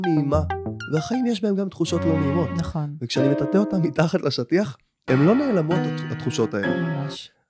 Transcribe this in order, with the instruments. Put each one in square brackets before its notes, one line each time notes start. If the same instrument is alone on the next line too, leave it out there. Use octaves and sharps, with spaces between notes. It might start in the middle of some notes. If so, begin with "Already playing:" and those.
[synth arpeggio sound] G5
D#3
F2
G4
A2
F6
F5
G5
[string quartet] F#2 [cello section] C#4
[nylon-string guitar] D#4 E4 G#4 A#4 C5 D5
[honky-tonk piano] B1
D#3 B3
C3 F3 C#4 G#6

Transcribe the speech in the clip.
נעימה, והחיים יש בהם גם תחושות לא נעימות. נכון, וכשאני מטאטא אותם מתחת לשטיח, הן לא נעלמות התח- התחושות האלה. ממש.